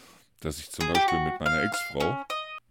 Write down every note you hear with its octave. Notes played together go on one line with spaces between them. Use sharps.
G#4
G4
F#4
F5
F5
C#4
D#5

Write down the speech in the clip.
dass ich zum Beispiel mit meiner Ex-Frau,